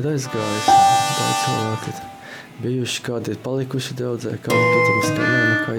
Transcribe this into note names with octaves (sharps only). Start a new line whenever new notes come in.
B3 D4
G5
A#2 E3 C6
D#4
D4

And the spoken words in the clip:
ir aizgājis. Daudz cilvēku ir bijuši, kādi ir palikuši draudzē, kādi, protams, ka nē, nu kā